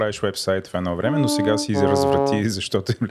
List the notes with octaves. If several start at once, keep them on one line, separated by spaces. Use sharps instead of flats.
D4
C#3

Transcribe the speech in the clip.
правиш вебсайт в едно време, но сега си разврати, защото